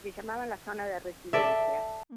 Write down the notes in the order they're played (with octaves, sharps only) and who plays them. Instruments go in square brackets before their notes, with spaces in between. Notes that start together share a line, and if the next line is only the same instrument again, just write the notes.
[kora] A4 D5 E5